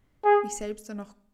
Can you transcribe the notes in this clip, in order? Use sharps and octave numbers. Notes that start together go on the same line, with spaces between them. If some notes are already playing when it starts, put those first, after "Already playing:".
G#4